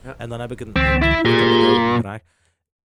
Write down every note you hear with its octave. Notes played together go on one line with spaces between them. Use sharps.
C#2 D3 E3 C4
E4
A#2 F4 G4 G#4